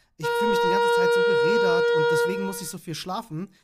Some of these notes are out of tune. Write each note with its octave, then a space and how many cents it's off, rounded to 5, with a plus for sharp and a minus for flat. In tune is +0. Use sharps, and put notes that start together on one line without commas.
A#4 +25